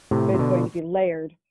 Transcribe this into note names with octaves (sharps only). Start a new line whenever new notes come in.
A2 C3
C3
B2 D3